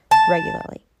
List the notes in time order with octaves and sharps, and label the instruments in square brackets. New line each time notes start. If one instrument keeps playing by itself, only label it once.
[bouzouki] A5